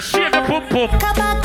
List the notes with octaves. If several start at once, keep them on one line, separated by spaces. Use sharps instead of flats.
G3
C4